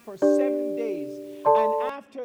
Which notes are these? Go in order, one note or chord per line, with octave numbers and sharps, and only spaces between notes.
D4 G4 D5
A4 D5 A5 C6